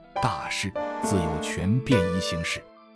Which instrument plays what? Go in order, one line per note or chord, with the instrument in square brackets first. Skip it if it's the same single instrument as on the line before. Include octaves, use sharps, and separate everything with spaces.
[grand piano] D5 G5 B5
[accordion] G#3 A#3 D4 [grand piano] D5
[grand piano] A3
[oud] B4 [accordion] D5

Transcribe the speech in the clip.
大事。自有权便宜行事，